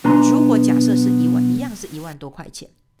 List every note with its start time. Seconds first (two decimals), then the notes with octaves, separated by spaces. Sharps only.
0.04 B1 B3 D4 G#5 A#5 C6